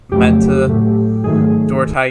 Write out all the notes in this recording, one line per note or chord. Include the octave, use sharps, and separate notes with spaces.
F2 C#3 F#3 A3 G4
A2 F#3 A3
G#2 D#3 F#3 A3 G#4